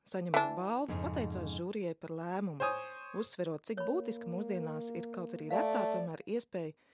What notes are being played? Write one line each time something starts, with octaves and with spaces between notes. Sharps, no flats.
E3 D4
F2 G#2 C#3
C5 C#5 G#5 D#6
A#3 C#5 B5
A3 D5 F5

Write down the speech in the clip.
saņemot balvu, pateicās žūrijai par lēmumu, uzsverot, cik būtiski mūsdienās ir kaut arī retā tomēr iespēja